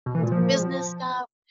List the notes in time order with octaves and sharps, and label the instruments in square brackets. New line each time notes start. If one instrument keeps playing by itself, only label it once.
[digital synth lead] B2
E3
A#2
F3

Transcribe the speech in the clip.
Mm-hmm. Business stuff,